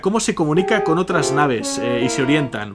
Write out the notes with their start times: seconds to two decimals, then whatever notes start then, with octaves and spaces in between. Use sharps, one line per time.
0.56 G4 G#4
1.09 A3 C4 F4 G4 G#4
1.60 C#4
2.01 A#3 E4